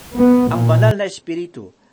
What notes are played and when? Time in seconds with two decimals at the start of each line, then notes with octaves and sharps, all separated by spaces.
0.15 B3
0.50 A#2